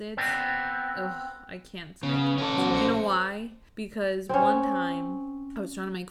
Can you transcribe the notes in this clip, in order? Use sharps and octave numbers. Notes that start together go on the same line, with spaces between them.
B3 C4
C#3 B3
C#4 A4
F#3 B3 F#4
A#1 C5 C#7
C4 C#4